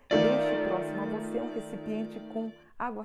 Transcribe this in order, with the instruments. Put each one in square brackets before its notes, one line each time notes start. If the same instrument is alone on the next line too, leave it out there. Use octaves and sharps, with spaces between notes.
[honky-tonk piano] D#3 A3 F4 [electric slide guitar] D5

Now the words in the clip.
deixe próximo a você um recipiente com água